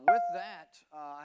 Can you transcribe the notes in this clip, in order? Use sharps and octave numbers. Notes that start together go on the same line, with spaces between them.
F5